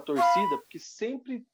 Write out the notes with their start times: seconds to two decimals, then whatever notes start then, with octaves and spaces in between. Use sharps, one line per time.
0.17 F5 C#6
0.22 B5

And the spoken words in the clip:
torcida, porque sempre